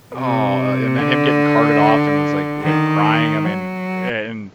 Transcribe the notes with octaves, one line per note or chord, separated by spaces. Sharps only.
C3
D3
D#3
F#3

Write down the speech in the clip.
oh, and then him getting carted off and was like like crying. I mean, and